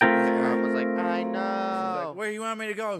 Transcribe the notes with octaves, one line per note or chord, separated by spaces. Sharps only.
A3 C4 F4 A#4 G5